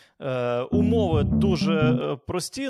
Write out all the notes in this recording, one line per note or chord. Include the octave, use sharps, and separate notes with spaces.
F#2 F3 B3
E1 B1 F#2 G3
F#1 E2 D#3 A3
G3
C3 D#3 B3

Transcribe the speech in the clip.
Е, Умови дуже е, прості.